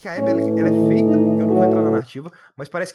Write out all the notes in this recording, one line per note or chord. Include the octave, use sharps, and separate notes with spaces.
A2 E3 A3 C#4
D#3 D#4
D#3 D#4
F#3 F#4